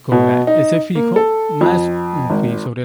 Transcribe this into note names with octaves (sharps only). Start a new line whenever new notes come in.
B2
D#4
A#3
A4
F2
G#1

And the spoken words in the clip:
cobra ese fijo más un fee sobre